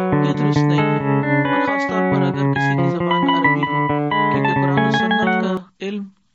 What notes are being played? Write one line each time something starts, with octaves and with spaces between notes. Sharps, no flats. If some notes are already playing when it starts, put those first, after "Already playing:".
Already playing: F#3 B4
D3
D3
D3
G#3 A4
C#3
D4
C#4 B4
C#4
F#3
C#3
C#3
C#3 G#5
F3
F3
B5
C#4
B5
D3 B5
D3 B5
D3
G#3 B5
C#3
A5
C#3
A3 G#5
G#5
A3
G#5
F#3 F#5